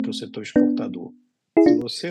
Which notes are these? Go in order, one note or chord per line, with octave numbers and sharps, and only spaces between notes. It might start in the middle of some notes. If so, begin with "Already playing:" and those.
Already playing: A3 C4
B3 D4
E4 G#4
D4 F4